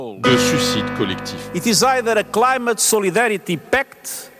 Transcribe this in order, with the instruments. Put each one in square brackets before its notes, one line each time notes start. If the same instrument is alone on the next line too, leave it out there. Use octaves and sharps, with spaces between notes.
[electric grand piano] G#1 B3 B4 D#6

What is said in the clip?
de suicide collectif.